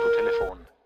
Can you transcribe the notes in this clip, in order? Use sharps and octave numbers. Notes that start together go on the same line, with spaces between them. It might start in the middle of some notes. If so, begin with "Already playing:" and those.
Already playing: A#4